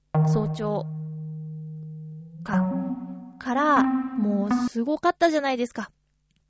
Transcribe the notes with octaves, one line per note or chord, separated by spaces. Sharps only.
D#3
E3
F3
F#3
C4
B3
C4
C4
B3
A#3
A3
A#3
B3